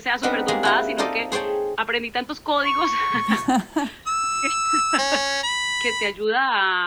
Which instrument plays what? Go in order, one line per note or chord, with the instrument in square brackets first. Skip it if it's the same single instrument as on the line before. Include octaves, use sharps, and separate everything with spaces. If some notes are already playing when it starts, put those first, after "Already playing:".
[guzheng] B3 C4 D4 D#4 A#4 B4
G3 G#3 A#3 G#4
E4 F#4 A#5
D#4 F4 A4 C5 D5 D#5
G#4 C5 C#5 G5 A5
[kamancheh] C#6
[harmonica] E6
C#4
B5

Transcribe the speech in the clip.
sea súper dotada, sino que aprendí tantos códigos que te ayuda